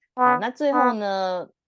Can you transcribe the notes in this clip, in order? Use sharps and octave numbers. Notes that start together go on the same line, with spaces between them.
B3
B3